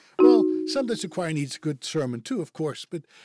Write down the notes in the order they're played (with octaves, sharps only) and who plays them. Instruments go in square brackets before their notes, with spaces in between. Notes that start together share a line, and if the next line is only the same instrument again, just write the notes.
[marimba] D#4 F#4